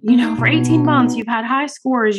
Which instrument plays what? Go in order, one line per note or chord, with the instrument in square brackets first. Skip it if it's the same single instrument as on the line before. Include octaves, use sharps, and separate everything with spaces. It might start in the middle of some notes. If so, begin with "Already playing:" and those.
[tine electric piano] A#3
D#4
B2
B3
B2
B3
D#4